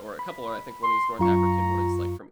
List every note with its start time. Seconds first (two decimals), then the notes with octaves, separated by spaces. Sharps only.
0.19 B5
0.83 C6
1.19 F#2 F4 A#5 C#6